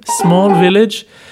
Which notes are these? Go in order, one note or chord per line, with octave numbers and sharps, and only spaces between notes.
A#5
D4 G4 A#4 A5
D4 G4 A#4 G#5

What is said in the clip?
small village,